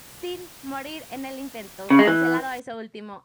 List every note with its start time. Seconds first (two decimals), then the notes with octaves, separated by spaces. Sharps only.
1.90 C#3
1.99 G#3
2.07 E3